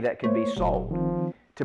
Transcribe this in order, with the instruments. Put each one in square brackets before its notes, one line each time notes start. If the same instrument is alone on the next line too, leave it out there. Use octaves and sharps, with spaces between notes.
[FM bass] A3 [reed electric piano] A#3 C5 [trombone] C#5
[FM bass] F1 [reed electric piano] A#2 [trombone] F#3
[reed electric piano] D#3 C4 [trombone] F3